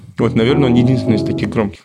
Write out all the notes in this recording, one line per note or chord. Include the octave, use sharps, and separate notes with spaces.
E1
E2 E3 C#4 F#4
G#1
F#2 C#3 E3 G#3
E2